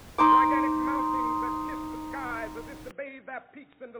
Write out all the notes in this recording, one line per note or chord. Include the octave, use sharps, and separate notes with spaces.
D#4 C5 D6